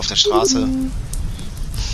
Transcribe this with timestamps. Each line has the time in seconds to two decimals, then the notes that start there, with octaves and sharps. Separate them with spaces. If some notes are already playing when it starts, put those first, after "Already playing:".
0.25 G#4
0.33 F4
0.41 G4
0.49 C4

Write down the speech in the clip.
auf der Straße.